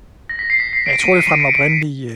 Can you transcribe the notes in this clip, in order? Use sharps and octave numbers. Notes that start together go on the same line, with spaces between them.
A#6
B6
C7
B6
C7
C7 D7
C#7 D#7
C#7 D#7
C#7 D#7
D7
B6 C#7
D7
B6 C#7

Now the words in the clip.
Ja, Jeg tror, det er fra den oprindelige...